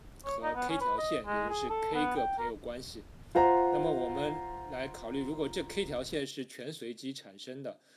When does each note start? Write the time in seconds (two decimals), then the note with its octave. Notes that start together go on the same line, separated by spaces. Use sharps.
0.25 C#5
0.42 D#4
0.55 B3
0.69 C#4
0.81 B4
0.98 D#5
1.26 G#3
1.49 G#4
1.69 A4
1.94 B3
2.16 G5
2.38 A#4
3.35 F4 C5 F#5 A#5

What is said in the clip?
和 k 条线，也就是 k 个朋友关系。那么我们来考虑，如果这 k 条线是全随机产生的，